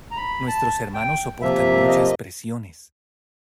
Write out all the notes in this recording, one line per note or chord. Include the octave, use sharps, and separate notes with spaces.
A#5
B5
A5
G5
C3 F3 A#3 E5
D#5